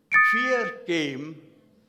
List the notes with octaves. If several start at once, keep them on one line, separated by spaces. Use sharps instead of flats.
D#6 A6 C#7 D7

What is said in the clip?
fear came